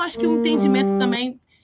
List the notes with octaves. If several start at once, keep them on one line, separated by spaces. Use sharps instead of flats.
A#3
G3